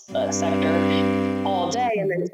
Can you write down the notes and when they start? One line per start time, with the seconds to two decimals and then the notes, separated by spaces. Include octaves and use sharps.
0.13 G2 C4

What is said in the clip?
uh, sector all day and then mm-hmm.